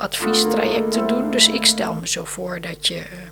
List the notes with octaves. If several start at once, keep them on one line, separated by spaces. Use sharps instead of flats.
A3 B3 D4 F4
A#3
G#3
A3
C4 E4 A4